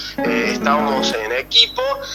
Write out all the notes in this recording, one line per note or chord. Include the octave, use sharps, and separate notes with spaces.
C#4
F#3 B3 D4
G#3 B3
A2 A3
A3 C#4
F#3 A3 C#4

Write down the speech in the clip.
eh, estábamos en equipo